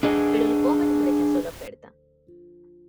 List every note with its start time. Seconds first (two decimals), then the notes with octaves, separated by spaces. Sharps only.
0.03 D4 G#4 D#5